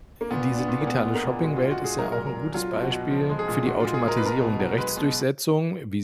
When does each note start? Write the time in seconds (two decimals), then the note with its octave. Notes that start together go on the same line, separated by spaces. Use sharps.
0.21 A#3
0.31 A#2 B3
0.49 A#2 D4
0.59 B3
0.68 A#2
0.81 A#3
0.87 A#2 B3
1.05 G#3
1.15 A#3
1.24 A#2
1.42 G#3 F#4
1.57 F4
1.62 G#3
1.71 F#4
1.80 G#3 G#4
1.98 F#3 A#4
2.12 A#4
2.17 A#2
2.26 A#4
2.36 A#2
2.54 F#3 F4
2.73 B2
2.82 F#4
2.91 B2
3.10 F3
3.29 G#3
3.39 G#4
3.48 A#2
3.66 A#2 F#4
3.80 G#3 F4
3.94 G#4
4.03 G#3 A#4
4.17 B4
4.22 B2 A#4
4.41 B2
4.59 F#3
4.78 G#3 B4
4.97 B2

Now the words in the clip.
Diese digitale Shopping-Welt ist ja auch ein gutes Beispiel für die Automatisierung der Rechtsdurchsetzung, wie